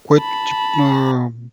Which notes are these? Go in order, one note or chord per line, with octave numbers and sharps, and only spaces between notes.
A5 B5